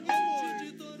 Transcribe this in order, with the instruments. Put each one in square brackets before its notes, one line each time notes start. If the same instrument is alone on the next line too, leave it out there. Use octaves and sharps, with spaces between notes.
[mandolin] G#5